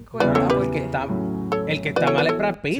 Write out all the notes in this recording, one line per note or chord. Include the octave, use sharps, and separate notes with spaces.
E2 C#3 E3 B4 D5
A4 C#5
G4 B4
A2 F#3 C#4
A4 C#5
E3 B3 F#4 B4 D5
A4 C#5
B4 D5
A4 C#5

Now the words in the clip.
Cuenta, Mano, ¿por el que está, el que está mal es Brad Pitt.